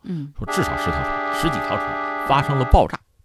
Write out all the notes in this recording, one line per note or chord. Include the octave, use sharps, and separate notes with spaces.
D4 G4 G#4 E5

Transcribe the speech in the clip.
嗯，说至少十条船、十几条船发生了爆炸，